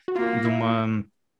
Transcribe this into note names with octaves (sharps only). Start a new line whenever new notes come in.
F#4
A#3 F4
E4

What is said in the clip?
de uma,